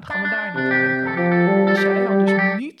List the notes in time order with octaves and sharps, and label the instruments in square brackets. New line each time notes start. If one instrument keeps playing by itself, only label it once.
[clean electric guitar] D4
D4
[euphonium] C3 [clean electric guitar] D4
[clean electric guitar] G4
A4
[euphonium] F3 [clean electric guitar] G4
[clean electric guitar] A4
[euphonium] G3
[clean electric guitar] A4
[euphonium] G3 [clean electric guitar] G4
[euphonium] G3
[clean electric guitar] A4
G4